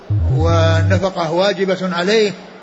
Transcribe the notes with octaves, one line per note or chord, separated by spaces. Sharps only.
G#2
E2
C3
F2
G2